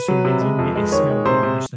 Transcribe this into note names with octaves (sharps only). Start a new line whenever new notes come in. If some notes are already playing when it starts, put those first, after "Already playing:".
Already playing: B4
F#3
C3
G#3
F2
G#3
D#3 C#5
G#3
C3 C5
C3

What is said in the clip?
söylediğin bir esme olayından işte